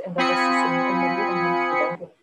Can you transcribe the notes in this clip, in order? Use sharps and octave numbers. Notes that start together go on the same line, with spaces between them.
C4 F4 G#5 B5 D#6 C#7